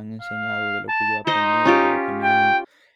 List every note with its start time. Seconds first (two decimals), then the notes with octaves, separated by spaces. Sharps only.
0.22 F5
0.89 A5
1.27 D#4 C5 D#5
1.65 C#4 F4 G4
2.23 G5